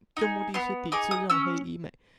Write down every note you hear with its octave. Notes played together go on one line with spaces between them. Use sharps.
D#4 G#4
B3 C6
D#4 G#4 D6
D#6
C#4 E6